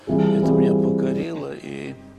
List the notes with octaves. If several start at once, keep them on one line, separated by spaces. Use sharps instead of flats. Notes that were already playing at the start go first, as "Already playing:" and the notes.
E3 G3 C4 F4 G#4
E3 G3 C4 F4 G#4